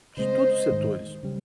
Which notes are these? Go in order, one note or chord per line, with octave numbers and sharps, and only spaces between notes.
C#3 G#3 C4 C5 D#5
G#2 D#3 G#3
C#3 G3